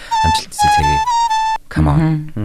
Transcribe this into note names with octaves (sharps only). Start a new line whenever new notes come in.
A#5
A5
G#5
A5
B5
A#5
A5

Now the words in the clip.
Амжилт хүсье цэгээ. Come on.